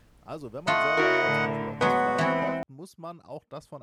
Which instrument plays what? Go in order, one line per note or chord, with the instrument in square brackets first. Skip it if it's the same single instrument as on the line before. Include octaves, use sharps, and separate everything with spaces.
[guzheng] A3 F4 [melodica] D#5 F#5
[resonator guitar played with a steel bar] E4 A#4 [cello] F#4
[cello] A2 D3
[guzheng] F#3 G#3 [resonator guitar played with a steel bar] B3 [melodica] F#4
[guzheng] E3 E4 [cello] C4 F#5